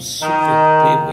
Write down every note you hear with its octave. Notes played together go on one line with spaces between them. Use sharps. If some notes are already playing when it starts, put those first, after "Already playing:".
D#3